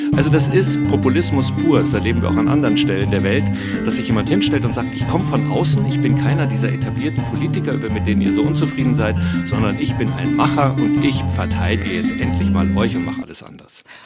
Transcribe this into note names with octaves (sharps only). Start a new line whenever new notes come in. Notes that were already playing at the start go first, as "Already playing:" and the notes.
Already playing: D4
D3
C3
A3
D4
G2
C4
G2
C3
D4
C3
F2
F3
D4
C3
D4
C3
G2
C4
G2
G2
A3
C4
A2
D4
A2
A2
C4
A2
D3
C4
D3
C3
D4
C3
C3
A3
C4
A2
C4
A2
D3
A3
C4
F2
G3
D4
D3
C4
D3
F2
F3
C4
A2
C4
A2
C3
D4
C3
C3
D4
C3
F2
A3
F2
G2
A3
C4
F2
G3
C4
A2
C4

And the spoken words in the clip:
Also das ist Populismus pur. Das erleben wir auch an anderen Stellen der Welt, dass sich jemand hinstellt und sagt, ich komme von außen, ich bin keiner dieser etablierten Politiker, über mit denen ihr so unzufrieden seid, sondern ich bin ein Macher und ich verteidige jetzt endlich mal euch und mache alles anders.